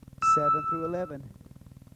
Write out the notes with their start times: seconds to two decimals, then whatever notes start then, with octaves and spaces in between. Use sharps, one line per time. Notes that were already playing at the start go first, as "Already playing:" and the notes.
0.22 E6